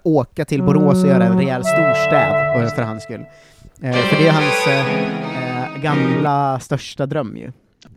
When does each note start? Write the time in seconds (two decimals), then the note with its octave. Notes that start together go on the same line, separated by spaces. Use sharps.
0.54 F#3
1.64 D3 E5
3.92 F#3 G3 G4 C5 D5
4.37 A4 B4 C#5 G5 D#6
4.84 C#3 E3 G#3 B3 C4
5.20 D#4
5.87 B2 F3 C#4 D#4 G4 A#4